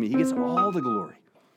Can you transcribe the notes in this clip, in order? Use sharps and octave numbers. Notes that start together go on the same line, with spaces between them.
C4
B3
D#6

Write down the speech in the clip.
me. He gets all the glory.